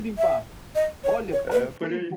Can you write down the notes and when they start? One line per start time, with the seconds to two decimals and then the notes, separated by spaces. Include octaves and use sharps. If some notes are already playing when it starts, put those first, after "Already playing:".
0.18 E5
0.75 D#5
1.04 C#5
1.33 C#5
1.52 B4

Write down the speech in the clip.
limpar. Olha, olha é, o tempo